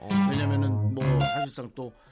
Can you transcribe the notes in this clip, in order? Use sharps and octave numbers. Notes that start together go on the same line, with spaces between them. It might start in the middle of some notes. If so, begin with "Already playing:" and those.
G3
G#2
C#2
F5